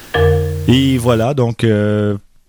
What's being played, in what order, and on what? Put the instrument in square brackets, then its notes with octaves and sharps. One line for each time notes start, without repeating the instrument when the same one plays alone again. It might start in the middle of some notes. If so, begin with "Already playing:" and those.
[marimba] F2 D3 A#4 A6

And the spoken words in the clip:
Et voilà, donc euh,